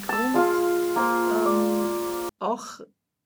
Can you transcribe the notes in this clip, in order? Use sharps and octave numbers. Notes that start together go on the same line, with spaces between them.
A5 E6
G#3 F4 G#4 F5
A#3 F4 C5
D5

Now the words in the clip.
Grund, ähm, auch